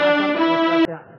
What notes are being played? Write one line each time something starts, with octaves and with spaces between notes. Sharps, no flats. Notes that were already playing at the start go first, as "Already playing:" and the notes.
Already playing: D4
E4